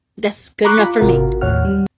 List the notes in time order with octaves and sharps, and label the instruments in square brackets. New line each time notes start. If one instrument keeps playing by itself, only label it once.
[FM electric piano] A#5 B5 C#6 D6 F#6
F4
G#1 C3 F4 F#4 A#4
D#2 A2 C#5 F#5 F6
G3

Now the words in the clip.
That's good enough for me.